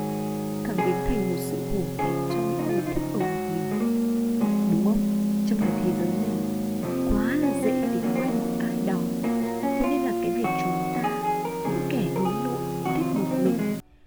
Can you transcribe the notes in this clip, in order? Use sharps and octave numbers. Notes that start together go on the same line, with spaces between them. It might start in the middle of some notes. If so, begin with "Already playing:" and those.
Already playing: G#2 D#3 F#3 G#4
F2 C3 F#3 G#4
F#2 C#3 F3 G#4
F4
D#4
F4
D#4
F4
D#4
G#2 F#3 F#4
G#3
A#3
F2 C3 F#3 G#3
G#2 D#3 F#3 A#3
F2 C3 F3
C#4
C4
A#3
F2 D#3 F#3 A#3
C4
A#3
A#2 F#3 A#3
A#3
C#4
F4
F2 D#3 F#3 F#4
G#4
G#4
A#4
F2 C#3 F3 G#4
A#4
G#4
F2 C3 D#3 F#3 F#4
F4
D#4
C4
A#3
G#3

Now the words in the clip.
càng biến thành một sự hổ thẹn cho những người thích ở một mình. Đúng không? Trong cái thế giới này, quá là dễ để quen một ai đó. Thế nên là cái việc chúng ta, những kẻ hướng nội thích một mình,